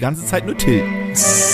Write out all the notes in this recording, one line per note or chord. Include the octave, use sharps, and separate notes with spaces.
A2 F#3
G3 A3 B4
F#2 A2 G4 D5 D#5